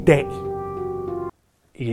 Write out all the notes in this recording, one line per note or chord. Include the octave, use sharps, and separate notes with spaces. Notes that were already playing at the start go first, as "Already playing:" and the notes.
Already playing: F#1 E2 C3 E3
G4
G4
F#4
F4